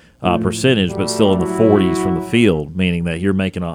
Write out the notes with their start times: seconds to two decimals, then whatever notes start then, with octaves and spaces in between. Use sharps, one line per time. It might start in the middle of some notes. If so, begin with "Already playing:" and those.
0.24 A2 F3
0.88 G3 A3 F#4
1.39 F#3 E4 F#4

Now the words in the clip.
uh, percentage but still in the 40s from the field meaning that you're making a